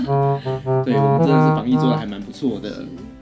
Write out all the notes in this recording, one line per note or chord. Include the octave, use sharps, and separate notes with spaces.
C#3
C3
C3
C#3
E3
D#3
D#3